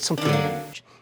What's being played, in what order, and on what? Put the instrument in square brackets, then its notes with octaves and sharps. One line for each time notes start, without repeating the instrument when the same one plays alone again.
[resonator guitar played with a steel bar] D4
D#3
D3
F#3
A#3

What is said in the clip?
something huge.